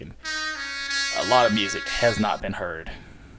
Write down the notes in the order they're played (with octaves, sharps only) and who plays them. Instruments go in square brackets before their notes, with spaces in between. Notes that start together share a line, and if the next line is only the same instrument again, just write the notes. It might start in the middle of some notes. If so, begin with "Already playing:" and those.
[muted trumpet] D#4
C#4
C#4
C#4
C#4
C#4